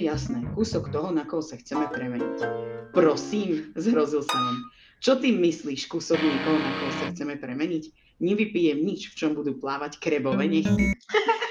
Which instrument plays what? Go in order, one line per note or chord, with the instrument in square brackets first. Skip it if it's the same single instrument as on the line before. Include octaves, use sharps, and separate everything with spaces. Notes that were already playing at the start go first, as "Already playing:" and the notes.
[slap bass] C2
G#3 A#3
G1 D2 D#3
F2
G1 A2
G2 C#3
[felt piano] E5 F#5 A5 B5 D6 E6
B4 G6
C#4 E4 A#4 C5
A#2 A3 A#3 A4 F5 G6
C#3 C#4 F4 G4
[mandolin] D#6
[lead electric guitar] F#2 D#3
[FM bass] G3
[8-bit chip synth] A2 G3 [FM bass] G#3
[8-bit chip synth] B1 G3 C#7